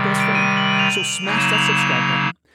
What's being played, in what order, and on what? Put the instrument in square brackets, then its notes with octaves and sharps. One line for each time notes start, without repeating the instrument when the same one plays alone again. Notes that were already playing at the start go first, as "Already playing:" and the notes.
Already playing: [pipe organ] C3 D#3 G3
[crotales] D7
D#7
F#7
F7
F#7
F7
[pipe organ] C#3 F#3 A#3 D#4 [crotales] F7
[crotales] E7
F7
E7
F7
F7